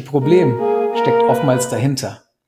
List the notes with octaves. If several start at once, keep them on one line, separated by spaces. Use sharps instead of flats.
G#3 A#4
A#3 G#4
A#3 A#4
B4